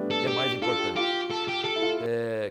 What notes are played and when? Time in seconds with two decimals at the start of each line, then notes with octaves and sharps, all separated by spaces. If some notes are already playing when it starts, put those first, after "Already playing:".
Already playing: G3 A3 B3 D4
0.11 A4
0.27 G4
0.62 F4 A4
0.79 G4
0.96 F4 G4
1.30 A4
1.48 G4
1.64 G4 A4
1.76 E4
1.82 F4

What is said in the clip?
que é mais importante, é,